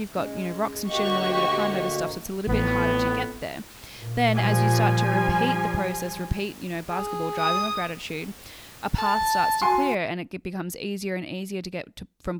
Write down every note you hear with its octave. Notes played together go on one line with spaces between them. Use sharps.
G#3 C#4
D2 A#3 F#4 G4 D#5 C#6
A1 F2 A2 B3
A#2
F3 G3 G#5
G#4
D#6
A5
F#4 G#5 C6